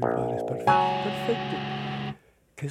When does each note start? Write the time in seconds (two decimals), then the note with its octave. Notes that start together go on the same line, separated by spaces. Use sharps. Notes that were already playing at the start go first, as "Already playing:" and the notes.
0.02 A#1
0.67 C#2 F#3 F#4 G#5